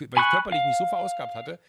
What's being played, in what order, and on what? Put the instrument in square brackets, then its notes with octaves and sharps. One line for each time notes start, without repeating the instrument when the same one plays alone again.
[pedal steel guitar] G#5 B5 C#6 F#6
F5